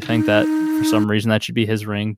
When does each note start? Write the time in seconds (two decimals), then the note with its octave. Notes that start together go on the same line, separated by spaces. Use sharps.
0.02 E4
0.07 D#4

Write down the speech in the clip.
think that for some reason that should be his ring.